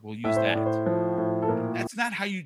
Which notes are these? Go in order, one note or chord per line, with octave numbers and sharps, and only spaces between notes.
A2 E5
C5
D5
A2
C5
F3
A2
A4
A#2 A#4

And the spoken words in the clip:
We'll use that. That's not how you.